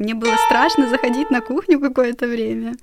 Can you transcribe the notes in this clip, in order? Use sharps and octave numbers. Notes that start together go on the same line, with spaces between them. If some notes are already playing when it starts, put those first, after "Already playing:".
A4 A#4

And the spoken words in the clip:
Мне было страшно заходить на кухню какое-то время.